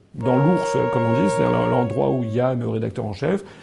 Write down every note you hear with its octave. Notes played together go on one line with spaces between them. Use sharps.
A#4 C#5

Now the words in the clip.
dans l'ours, comme on dit, c'est l'endroit où il y a le rédacteur en chef,